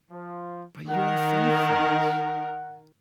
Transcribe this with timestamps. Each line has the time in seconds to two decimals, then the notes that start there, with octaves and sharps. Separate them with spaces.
0.11 F3
0.89 D#3 A#4 F#5